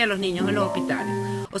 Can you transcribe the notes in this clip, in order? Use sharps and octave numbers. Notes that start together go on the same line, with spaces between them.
F#3
A2 F3 G3 A3 C#4 F#4
C#5 D5 E5 A5 A#5 C6
C4 F4
A#2 G#3 G4 G5 A#5 A6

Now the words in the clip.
a los niños en los hospitales. O